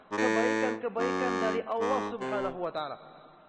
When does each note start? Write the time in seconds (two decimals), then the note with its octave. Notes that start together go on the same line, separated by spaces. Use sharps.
0.12 G#2
0.18 A2
0.99 F#2
1.80 G#2
2.20 C3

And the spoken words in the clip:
kebaikan-kebaikan dari Allah Subhanahu wa taala.